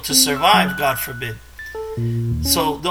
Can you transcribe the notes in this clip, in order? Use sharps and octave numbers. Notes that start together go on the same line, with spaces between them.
C4
E6
F#3
F#6
A6
A4
A#2
D#2
C#4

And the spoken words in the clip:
to survive, God forbid. So the